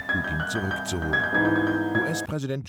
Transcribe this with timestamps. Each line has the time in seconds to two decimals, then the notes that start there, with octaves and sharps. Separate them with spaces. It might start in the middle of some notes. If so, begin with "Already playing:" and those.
Already playing: A6
0.09 G#6
0.24 G6
0.40 F#6
0.55 G6
0.71 G6
1.02 G6
1.13 G#6
1.24 G6
1.32 G#2 E3 G#6
1.45 G6
1.56 G#6
1.67 G6
1.95 G#6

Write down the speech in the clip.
Putin zurückzuholen. US-Präsident